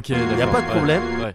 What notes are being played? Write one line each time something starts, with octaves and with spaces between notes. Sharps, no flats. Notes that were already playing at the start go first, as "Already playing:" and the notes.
E2 A#3 F4 F#4 G#6 C7